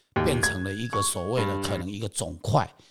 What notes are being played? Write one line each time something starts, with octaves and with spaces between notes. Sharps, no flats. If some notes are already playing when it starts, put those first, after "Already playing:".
D#2
G#6
C#6
G2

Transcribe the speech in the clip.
变成了一个所谓的可能一个肿块。